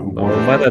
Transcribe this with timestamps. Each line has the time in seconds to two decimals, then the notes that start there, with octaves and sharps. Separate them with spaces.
0.22 E3 A3 D4 G4 C5